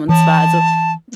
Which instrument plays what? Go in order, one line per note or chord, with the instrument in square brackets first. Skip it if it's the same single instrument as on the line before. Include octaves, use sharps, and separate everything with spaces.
[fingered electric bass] E3 [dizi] A5